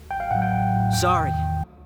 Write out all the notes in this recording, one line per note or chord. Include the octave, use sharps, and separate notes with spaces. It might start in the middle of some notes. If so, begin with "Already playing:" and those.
A1 G5
F5
A2 F#3 F#5
G5
A1
A2 F#3
E2 G5
C3 D#3
E2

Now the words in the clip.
Sorry.